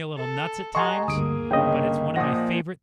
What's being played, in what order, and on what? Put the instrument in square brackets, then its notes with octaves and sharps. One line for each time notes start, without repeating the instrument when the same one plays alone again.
[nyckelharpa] A4
[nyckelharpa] G4 A4 [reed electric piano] D#5 G#5 A#5 [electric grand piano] F#5 C6 C#6
[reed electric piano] D2 G2 [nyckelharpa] A#3 G#4 [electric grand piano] D#6 D7
[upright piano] G1 C#3 [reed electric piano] D#5 G5
[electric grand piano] A#2 F3 A#6 [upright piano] F#5 D#6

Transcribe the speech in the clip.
a little nuts at times. But it's one of my favorite